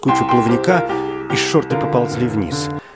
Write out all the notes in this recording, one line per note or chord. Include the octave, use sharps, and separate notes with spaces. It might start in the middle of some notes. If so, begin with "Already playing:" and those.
C2 G5 C6
G5 C6
C2 G4 C5
F4 A#4
C2 G4
C2 G4
D3 F4 A#4
F1
D3